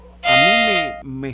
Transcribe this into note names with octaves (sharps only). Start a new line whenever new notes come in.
D#5 F5